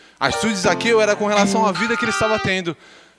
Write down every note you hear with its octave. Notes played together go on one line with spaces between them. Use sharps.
A#4 D5 G5
C3 F3 A3
G3 F5
A5 D#6 F6
G4